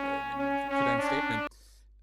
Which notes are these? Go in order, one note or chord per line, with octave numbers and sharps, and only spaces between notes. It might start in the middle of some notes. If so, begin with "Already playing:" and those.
Already playing: C#4
C#4
C#4
D4